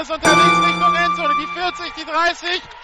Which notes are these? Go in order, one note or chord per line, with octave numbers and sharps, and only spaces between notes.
E3 F3 D6 F#6